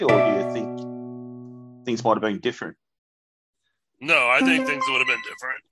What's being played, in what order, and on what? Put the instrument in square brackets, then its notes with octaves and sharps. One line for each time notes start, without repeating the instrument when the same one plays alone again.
[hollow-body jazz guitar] B2 D5 E5
[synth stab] C4
C5
C6
B6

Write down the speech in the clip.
or do you think things might have been different? no, I think things would have been different.